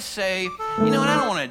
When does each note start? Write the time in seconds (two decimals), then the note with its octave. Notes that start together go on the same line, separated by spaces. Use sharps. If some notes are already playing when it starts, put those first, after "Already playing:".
0.45 D6
0.59 A4
0.78 D#3 A3 B3
1.06 D4 A4 C5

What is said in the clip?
say, you know, I don't want